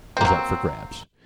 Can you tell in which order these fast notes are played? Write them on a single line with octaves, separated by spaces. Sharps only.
C4 A#3 F#3